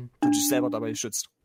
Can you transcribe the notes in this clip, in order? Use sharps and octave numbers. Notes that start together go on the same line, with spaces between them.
D4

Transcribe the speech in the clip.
du dich selber dabei schützt.